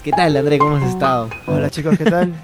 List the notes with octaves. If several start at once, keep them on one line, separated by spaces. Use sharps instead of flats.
G#5
A4
C6
F#3
D#6
D#7
G1